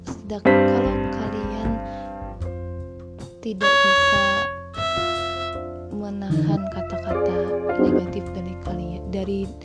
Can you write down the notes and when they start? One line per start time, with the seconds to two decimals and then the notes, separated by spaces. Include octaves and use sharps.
0.45 G2 G3 C4 C5 B6
3.62 C#5
4.76 E5
6.30 D3 E3 D#4
6.57 E5
7.15 G#4 D5
7.79 B3 D4 D#4 F#4 G#4 C5